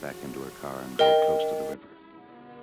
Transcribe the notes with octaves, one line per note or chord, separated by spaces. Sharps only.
A#4 D#5 G5